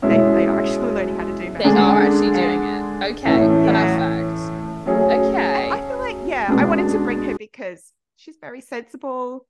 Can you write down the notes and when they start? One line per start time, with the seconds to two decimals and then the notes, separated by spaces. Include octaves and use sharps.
0.02 B2 G#3 C#4 E4
1.64 D3 G#3 D4 G#4
3.25 A2 E3 A3 C#4
4.86 F#3 A3 C#4 G#4
6.47 B2 G#3 B3 D4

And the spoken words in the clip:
They they are actually learning how to do magic. They are actually doing and, it. Okay, yeah. perfect. Okay. I feel like yeah, I wanted to bring her because she's very sensible.